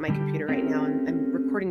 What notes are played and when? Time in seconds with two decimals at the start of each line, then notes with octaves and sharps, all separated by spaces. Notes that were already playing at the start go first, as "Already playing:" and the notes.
0.08 D3 G3 G4
0.48 A3 C4 C#4 G4 G#4 A#4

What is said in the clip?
my computer right now and I'm recording